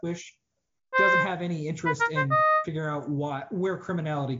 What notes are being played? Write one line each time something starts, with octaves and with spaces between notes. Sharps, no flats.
C5
B4
A#4
C5
D#5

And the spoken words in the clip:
Wish doesn't have any interest in figuring out why where criminality